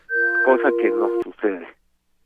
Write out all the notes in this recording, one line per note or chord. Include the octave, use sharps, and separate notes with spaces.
F4 A#4 G6